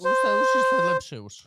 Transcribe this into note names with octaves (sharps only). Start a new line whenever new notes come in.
C5